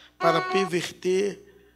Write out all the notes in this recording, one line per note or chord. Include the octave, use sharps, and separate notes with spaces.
F#4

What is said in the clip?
para perverter